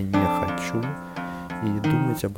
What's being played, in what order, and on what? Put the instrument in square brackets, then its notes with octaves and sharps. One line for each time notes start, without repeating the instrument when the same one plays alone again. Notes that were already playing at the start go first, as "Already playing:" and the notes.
[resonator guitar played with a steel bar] F2 D4
F2
F2
F2
F2
D#3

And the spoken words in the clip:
не хочу. И думать об